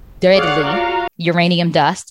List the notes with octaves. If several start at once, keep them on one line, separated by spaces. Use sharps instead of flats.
G#4 C#5 D5 F5 F#5
F4 F#4 F5 A#5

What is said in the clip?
deadly uranium dust.